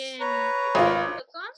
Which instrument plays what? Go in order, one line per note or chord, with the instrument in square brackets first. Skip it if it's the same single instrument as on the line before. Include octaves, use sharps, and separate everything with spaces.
[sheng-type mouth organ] B4 C#5 A#5
[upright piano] G#1 F4